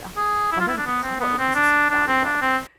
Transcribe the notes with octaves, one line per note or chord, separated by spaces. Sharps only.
G#4
E4
F4
E4
D4
B3
C4
B3
C4
D4
D4
C4
D4
C4